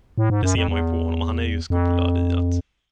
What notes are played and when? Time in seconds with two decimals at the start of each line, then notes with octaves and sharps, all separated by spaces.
0.18 A2
0.30 G#2
0.43 F#2
0.55 F2
0.68 E2
1.70 F2